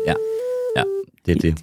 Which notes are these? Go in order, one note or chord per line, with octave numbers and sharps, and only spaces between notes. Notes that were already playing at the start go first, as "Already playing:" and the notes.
Already playing: A4
B4
A4
G4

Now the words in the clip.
Ja, ja, det er det.